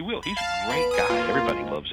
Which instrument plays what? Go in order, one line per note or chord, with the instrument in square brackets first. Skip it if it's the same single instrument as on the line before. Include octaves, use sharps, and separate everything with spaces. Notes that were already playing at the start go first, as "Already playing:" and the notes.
[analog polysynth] B5
F5 A5
[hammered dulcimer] B3 C#5 [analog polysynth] B5 D7
[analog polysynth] G#5 D#6
A#3 F4
[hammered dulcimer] G#2